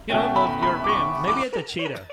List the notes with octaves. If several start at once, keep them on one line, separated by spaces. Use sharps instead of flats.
B2 A3 C#4 G5
B5
B5
D6
C#6
D6